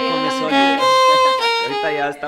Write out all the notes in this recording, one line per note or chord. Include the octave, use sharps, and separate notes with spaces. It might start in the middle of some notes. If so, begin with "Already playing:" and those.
Already playing: C4
C#4
C5
A#4
G#4